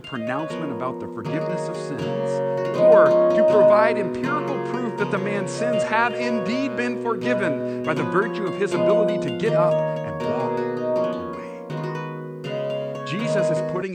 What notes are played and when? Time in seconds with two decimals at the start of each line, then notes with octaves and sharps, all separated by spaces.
0.04 F5
0.15 D#5
0.27 C#5
0.39 B4
0.50 F3 B3 A#4
1.25 D#3 F#3 A#3 G#4
1.33 F#4
1.41 G#4
1.49 F#4
1.74 G#4
1.99 C#3 F#3 A#3 A#4
2.57 F#4
2.65 F4
2.74 F3 G#3 B3 D#4
2.92 F4
3.06 C#4 D#4
3.30 D#4
3.48 B2 G#3 B3
4.23 C#3 F#3 A#3 F4
4.48 G#4
4.74 A#4
4.98 C#3 F3 B3 A#4
5.17 C#5
5.35 C#5
5.55 D#5
5.73 B2 A#3 F5
6.05 D#5 F5
6.21 B4
6.28 C#5
6.47 B2 A#3
7.21 B2 G#3 B3
7.84 C#5
7.96 F3 B3 B4
8.22 C#5
8.47 F5
8.71 F3 G#3 B3 F5
8.89 F#5
9.08 F#5
9.28 F5
9.45 D#3 A#3 D#5
9.71 C#5
9.96 C#5
10.20 B2 A#3 A#4
10.40 G#4
10.57 F#4
10.77 D#4
10.96 F3 A#3 C#4
11.04 B3
11.13 C#4
11.33 F4
11.70 D#3 G#3 B3 F#4
11.77 F4
11.83 F#4
11.95 B4
12.44 C#3 G#3 B3 F5
12.70 F5
12.95 C#5
13.19 D#3 G#3 B3 A#4
13.38 G#4
13.56 F#4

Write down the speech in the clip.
pronouncement about the forgiveness of sins, or to provide empirical proof that the man's sins have indeed been forgiven by the virtue of his ability to get up and walk away? Jesus is putting